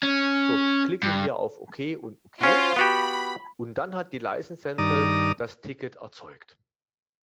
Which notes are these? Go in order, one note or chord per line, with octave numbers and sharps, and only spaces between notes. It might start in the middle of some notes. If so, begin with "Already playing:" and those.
C#4
G2
C#4 F4 F#4 C5
B3 F#4 G4 B5
G2 D#3 D5 A#5 D#6